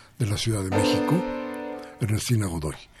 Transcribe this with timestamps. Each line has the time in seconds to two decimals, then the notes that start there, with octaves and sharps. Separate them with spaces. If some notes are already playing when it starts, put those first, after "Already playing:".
0.72 B3 D4 A4 A#4 C5